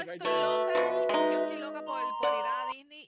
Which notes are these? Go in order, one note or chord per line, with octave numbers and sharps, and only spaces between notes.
A3 F#4 B4 E5
B2 F3
G#3 D#4
A#5 C6
D5 F#5